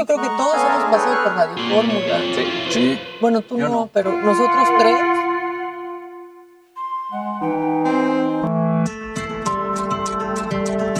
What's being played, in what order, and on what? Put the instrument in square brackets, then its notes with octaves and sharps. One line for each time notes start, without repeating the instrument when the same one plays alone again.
[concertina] D#5 F#5 A#5 C#6
B3 C#4 A4 D#5 F5 G#5
A#4 D#5 E5 A5 A#5 C6
D4 G#4
G#4 A4 B4 C#5 G5 G#5
B3 G#4 B4 C#6 F6 F#6
[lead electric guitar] A#3 F4
C#5
F4 A4
E4 F4
B4 C5
[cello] F4 F#5
[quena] C6
[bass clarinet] G#3 [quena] F#5
[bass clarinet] E3 [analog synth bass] D#4 [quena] G5
[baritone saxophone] C4 [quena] G#5